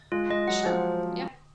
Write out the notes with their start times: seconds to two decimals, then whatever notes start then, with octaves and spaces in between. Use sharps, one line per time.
0.12 G#3 F4
0.30 G#3 D#5
0.48 F#3 F#5
0.66 F3 C5